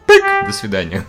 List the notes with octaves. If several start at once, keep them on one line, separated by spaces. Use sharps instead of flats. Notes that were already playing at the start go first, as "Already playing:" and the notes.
G4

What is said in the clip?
Пык! До свидания.